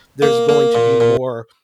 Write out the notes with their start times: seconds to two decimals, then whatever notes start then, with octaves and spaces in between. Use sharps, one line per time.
0.22 A#3
0.49 A#3
0.75 A#2
1.00 A#2